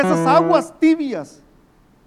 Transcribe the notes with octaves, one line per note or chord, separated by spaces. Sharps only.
F#3
E3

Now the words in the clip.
esas aguas tibias,